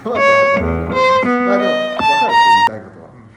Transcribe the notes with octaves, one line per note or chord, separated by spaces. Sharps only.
C#5
E2
C5
B3
D#5
A5
A#5